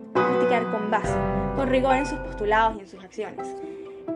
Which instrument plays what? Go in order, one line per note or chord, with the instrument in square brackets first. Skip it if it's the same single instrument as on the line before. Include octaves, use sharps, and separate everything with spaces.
[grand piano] B2 B4 D#6 [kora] F#3 E5 [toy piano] D4 F#4
[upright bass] F#1 [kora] C3 G3 [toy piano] F5
[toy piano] C5 A5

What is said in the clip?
criticar con base, con rigor en sus postulados y en sus acciones.